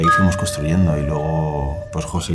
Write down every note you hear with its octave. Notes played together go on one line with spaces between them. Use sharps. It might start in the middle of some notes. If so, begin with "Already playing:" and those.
D5 D#6 G#6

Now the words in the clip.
ahí fuimos construyendo y luego pues José